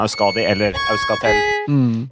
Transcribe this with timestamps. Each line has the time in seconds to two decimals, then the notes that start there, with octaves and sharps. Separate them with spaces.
0.13 C#7
0.74 C#6 G#6
1.24 G#4 B6